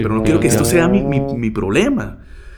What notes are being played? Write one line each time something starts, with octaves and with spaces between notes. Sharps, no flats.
A2
A#2
B2
C#3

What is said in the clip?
pero no quiero que esto sea mi, mi, mi problema.